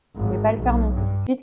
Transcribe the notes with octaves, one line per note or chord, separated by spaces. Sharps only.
G#1
B1
G2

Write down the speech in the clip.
Je voulais pas le faire non plus tout de suite.